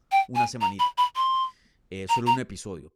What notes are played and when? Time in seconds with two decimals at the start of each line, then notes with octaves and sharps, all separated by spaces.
0.12 G5
0.35 G#5
0.61 A#5
0.79 B5
0.98 B5
1.16 C6
2.09 A#5
2.27 A#5